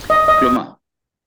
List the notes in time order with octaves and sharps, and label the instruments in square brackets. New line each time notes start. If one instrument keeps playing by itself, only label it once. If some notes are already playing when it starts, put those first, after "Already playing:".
[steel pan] D#5
D#5